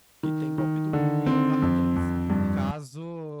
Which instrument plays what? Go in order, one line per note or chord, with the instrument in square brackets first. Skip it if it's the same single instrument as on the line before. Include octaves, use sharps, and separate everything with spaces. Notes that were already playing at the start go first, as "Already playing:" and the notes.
[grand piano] D#3
D#3
D3
C4
F2
F2
G2